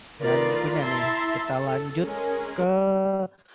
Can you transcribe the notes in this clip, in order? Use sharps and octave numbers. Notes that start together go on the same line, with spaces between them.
D#3 A3 F4 A#4 B4 D5
E4 E5 A5 A#5 C6
A4
G#3 C#4 G#4 A#4